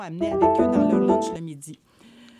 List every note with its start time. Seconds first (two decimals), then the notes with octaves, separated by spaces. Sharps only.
0.21 E4
0.31 G4
0.41 E4 A4
0.58 B3 E4
0.76 A3 D4
0.92 G3 B3
1.09 E4 A4